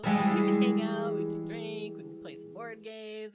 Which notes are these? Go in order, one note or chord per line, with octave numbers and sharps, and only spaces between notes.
E3 G3 G#3